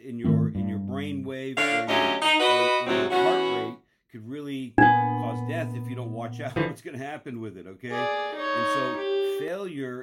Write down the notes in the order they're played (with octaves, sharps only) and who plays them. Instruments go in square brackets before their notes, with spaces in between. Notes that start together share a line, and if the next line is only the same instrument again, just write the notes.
[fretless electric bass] G#2 D#3 A3 C4
G2
[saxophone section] D3 D4 C#5 F5
D2 F#3 C#4 G4 D#5 E5
D#4
F#4 B4 D#5
D2 G#2 C3 F#3 C4 F#4
E3 B3 C#4 F#4
[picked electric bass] A#2 B3 [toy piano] D4
[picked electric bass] D3 E3 F3
[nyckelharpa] G#4 D5
D#4 C#5
G4